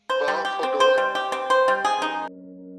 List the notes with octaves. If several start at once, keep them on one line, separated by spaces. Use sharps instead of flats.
C5
G3
G4
C4
C5
G3
G4
C4
C5
G3
G#4
D#4